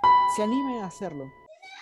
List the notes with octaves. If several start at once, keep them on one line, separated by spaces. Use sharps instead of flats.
B5